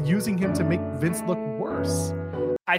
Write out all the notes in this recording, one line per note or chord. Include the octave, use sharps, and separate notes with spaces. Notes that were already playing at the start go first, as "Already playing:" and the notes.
Already playing: E2 B2 B3 F#4 A4
F#2 D3 A3 E4 D5
A3 E4 A4
F#2 E3 B3
D3 B3 F#4 B4